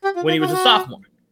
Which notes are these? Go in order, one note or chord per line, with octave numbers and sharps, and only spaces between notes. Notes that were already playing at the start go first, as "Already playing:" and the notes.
G4
F4
F4
F#4
F4
F#4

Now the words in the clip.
when he was a sophomore.